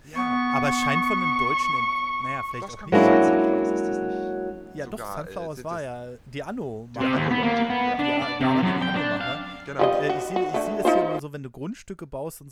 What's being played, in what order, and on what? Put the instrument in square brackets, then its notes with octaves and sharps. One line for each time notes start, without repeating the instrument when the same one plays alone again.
[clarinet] B3 [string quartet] C#6
[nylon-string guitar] F#3 G#3 A#3 C#4 D4 E4
[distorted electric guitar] C3
D#2
B3
A#3
B3
D4
D5
C3
F#2
G5
D4
F5
[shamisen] F3 G3 D#5
F#4
F#4
D3 A3
D#4 F4 C5